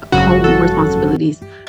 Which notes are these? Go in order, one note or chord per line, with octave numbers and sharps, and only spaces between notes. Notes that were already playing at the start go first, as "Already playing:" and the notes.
G#1 F#2 C#3 F#3 F#4
A4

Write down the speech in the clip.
home responsibilities,